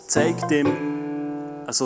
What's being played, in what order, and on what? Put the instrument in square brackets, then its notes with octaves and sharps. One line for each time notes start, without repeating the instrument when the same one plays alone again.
[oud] B2 F3 C#5 [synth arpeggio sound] A3 B3 F4
[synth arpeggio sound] F5 C6 G6
[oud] D3 E3 D4 [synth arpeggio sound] C#4 F#4 C5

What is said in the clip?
zeigt ihm so